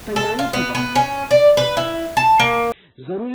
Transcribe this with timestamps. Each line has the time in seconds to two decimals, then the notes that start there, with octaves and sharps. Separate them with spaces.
0.16 A4
0.39 F4
0.53 B3
0.75 B3
0.95 C#4
1.31 D5
1.57 B4
1.77 E4
2.17 A5
2.39 A#3